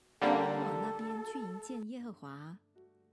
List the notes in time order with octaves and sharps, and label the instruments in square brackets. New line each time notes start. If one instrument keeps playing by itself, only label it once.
[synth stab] D3 G3 A#3 [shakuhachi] A4